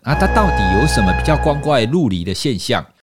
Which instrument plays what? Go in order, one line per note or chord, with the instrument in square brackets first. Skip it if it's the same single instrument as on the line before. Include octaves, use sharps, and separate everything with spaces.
[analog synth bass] B1 [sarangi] G#5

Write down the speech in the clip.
啊，他到底有什么比较光怪陆离的现象？